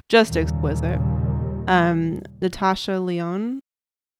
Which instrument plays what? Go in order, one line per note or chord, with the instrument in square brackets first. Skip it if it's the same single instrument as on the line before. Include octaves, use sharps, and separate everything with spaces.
[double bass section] D#2 A#2 C#3 G3